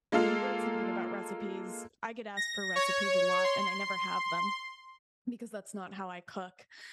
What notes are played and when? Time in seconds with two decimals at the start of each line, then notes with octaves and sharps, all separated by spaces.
0.12 G#3 A#3 F4 A4 F5
2.37 A#6
2.76 C#5
3.44 C6